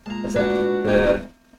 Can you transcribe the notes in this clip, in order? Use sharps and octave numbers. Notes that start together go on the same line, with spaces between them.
G#3 A#3 F4 A5 A#5
D4 F#4 B4 D5 F#5
A#2 D#4 D5 G5 F#6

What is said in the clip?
ezek itt